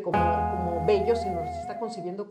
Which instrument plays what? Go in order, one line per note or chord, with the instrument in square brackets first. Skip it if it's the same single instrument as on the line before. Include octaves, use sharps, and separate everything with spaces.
[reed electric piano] E2 G#5 [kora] G#3 B3 [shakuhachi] F5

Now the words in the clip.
como, como bellos, sino los está concibiendo